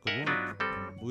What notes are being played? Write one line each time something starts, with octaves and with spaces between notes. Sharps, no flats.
A#4 D#5 E5 F#5 G#5
F#3 B3 D4 D#4 F4 B4
G3 C4 A4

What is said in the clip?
קודמות. הוא